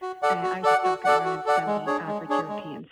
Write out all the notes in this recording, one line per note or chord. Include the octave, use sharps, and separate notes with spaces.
F#4
A4 D5 F#5
F#4
A4 D5 F#5
F#4
A4 D5 F#5
F#4
A4 D5 F#5
G#3
D4 G#4 C#5
G#3
D4 G#4 C#5
G#3